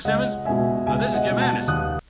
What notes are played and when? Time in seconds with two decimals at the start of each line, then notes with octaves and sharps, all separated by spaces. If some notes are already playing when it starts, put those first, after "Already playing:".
0.05 C#2 D#5 F#5
0.45 B2 G#3 E5 G#5
0.86 C#2 E5 G#5
1.14 D#5 F#5
1.28 B2 G#3
1.41 F#5 A5
1.68 D#2 D#6 F#6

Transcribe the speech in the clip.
Simmons. Uh, this is Jim Anderson.